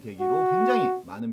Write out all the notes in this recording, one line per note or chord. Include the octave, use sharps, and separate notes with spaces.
F#4